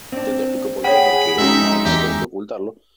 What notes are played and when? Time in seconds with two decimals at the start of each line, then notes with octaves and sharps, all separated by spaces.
0.12 C4 D4
0.84 G#4 C#5 F#5 G5 B5
1.38 G#3 C#4 D#4 F#4 E5
1.85 E2 G4